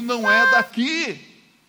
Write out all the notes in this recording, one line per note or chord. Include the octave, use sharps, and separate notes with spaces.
C5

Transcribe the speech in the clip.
não é daqui.